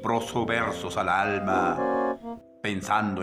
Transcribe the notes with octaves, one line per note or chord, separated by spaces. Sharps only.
F2
D#5 F5
B3 C4 D4 D#4 F4 G4
A#3 C#4 F#4 C5 D5 G#5
A#3